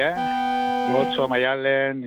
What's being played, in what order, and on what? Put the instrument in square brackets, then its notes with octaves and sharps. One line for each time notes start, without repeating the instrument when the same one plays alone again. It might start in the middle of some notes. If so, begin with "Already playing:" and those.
[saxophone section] B3 [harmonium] G5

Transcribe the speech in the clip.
eh? Gotzo, Maialen,